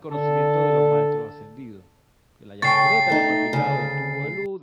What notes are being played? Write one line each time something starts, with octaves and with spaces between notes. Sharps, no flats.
D3 A4
A2 C#3 G5 A5 C#6 A6 C7
A3 D#4
D2 C#3